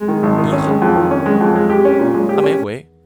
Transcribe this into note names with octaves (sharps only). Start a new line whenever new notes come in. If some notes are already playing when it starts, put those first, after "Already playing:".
Already playing: G#3
D#3
G#1
D#3
C#4
G#3
F2
D#3
C#4
G#3
F2
G#3
G4
C#4
A#2
G#3
G4
C#4